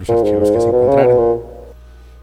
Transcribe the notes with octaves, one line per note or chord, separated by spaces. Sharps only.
A#2
G#2
G#2
A#2
B2
C#3
B2
A#2